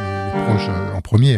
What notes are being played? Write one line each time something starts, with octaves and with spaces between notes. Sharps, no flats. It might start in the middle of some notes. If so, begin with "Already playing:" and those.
Already playing: G4 D5 G5
D3 G3 A#3 D4 A#4